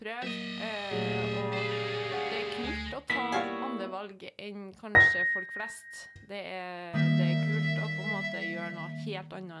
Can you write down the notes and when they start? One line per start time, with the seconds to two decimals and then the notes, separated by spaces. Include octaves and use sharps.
0.23 F#3 A#3 D#5 E5
0.91 A#2 C#3 F#3 G3 A3 G#4
1.53 B4 C5
1.72 B2 A#3
2.11 C#2 A#2 C#5 F5 F#5
2.64 D2 G#3 A3 G#5
3.10 A#3 B3 E4 B6
3.32 G3 F4 F#4 C#5 F5 G#5
4.95 A#6
6.94 D#3 G3 A#3 E5